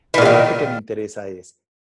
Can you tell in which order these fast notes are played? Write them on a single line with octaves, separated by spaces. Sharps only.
E3 A#2 G#3 D#3